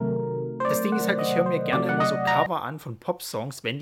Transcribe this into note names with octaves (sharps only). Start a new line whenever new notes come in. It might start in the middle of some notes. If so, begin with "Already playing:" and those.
Already playing: C3 D#3 F#3 A3 A#4
C5
D5
F#5
D#5
C5
C3 F#3 A3 D5
F#5
D#5
A#5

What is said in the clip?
das Ding ist halt, ich höre mir gerne immer so Cover an von Pop-Songs, wenn